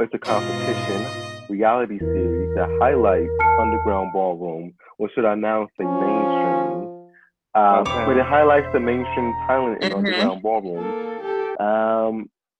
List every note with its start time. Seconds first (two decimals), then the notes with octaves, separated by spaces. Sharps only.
0.25 G#2 B2 F4 D#5
2.01 E2 E3 A#4
3.39 A5 F6 C#7
5.81 F3 C#4
7.85 E1 C5 C#5 E5 G5 B5 D6
9.01 A#5
10.76 A#3 A4
11.21 G4 A4